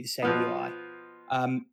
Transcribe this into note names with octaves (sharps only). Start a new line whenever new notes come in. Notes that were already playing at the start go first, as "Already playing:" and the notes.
B2 F3 B3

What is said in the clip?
the same UI. Um,